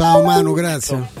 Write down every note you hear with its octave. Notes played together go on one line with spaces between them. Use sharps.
G#5
D5
G5
G4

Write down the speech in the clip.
Ciao Manu, grazie.